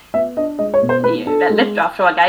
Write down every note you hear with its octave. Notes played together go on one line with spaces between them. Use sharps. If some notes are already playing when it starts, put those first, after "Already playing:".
B3 E5
D4 D#5
G#3 D#5
C#5
B2
C5
B3 B4
D4 A4
G#3